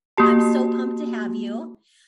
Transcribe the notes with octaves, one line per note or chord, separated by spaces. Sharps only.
A#3 F#4 G4 A5